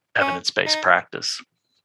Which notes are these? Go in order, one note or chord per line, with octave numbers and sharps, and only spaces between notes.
C#4
D#4